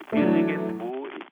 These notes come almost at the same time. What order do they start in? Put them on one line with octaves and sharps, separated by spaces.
A3 D4 F#3 E3